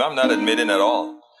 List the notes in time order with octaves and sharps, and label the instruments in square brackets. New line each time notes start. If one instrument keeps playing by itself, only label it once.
[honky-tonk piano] B3 C4 D4 [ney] D#4